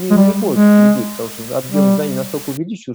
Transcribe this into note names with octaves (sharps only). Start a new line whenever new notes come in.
G#3
G3
G#3
G3